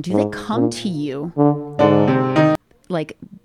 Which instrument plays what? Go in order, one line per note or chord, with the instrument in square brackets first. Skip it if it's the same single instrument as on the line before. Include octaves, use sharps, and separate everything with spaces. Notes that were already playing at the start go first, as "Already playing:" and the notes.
[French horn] G#2
A#2
D3
[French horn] G#2 [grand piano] D3 D4
[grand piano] C3 C4
D#3 D#4